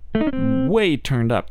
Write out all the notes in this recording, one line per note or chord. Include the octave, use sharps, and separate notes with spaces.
A3
D#4
C#4
C4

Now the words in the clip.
way turned up.